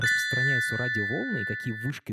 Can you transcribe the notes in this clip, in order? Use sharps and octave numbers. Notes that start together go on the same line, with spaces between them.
F#6 A6 B6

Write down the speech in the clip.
распространяются радиоволны и какие вышки